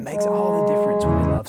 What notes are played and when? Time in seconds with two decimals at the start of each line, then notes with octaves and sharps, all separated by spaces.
0.11 F#3 G#3
1.00 E2 C#3 E3